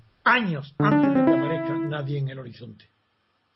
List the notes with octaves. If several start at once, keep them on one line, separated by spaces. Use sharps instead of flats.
D3
D4
C#4
C4
E4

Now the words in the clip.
años antes de que aparezca nadie en el horizonte?